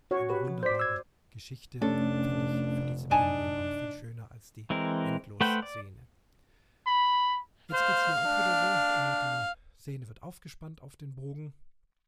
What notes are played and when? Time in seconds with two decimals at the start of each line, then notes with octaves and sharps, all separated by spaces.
0.11 F#4 C#5
0.30 G4 B4
0.47 F3 F#4
0.63 C5 D5 G6 B6
0.80 E6 G#6
1.82 F1 A3 C#4 D4 A4
3.11 F#2 D4 D#4 G#5 A5
4.70 E3 G#3 C4 A#4
5.41 A3 B4 C5 F#5 G5
5.62 D5
6.87 B5
7.73 C5 F5
8.26 D4